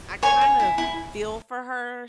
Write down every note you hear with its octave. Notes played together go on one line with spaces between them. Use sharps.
C#5 G#5
C#5
E4
E4